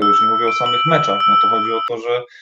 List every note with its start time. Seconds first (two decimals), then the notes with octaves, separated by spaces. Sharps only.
0.02 E6
0.48 D7
0.66 F#7
1.20 E6
1.65 D#6